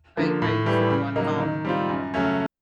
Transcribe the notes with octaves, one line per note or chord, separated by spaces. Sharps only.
D3 F3 A#3
A2
E3 G3
C#3
F#3 A#3 D#4
D#3
G3 C4 F4
F#2
C#3 F#3 A3 C#4